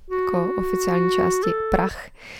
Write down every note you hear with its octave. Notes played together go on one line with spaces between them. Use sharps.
F#4
A4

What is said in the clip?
jako oficiální části Prach,